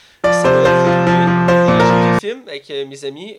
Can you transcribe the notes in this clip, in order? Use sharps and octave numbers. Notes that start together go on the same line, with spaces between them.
F3 D5
C3 C5
F3 C5
F3
F3
F3
F3 C5
A#2
A#4
F3